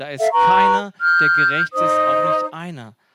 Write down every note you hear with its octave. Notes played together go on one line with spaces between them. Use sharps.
A4 E5 F5
B4 A#5 C#6
F6 G6
D#4 C5 D#6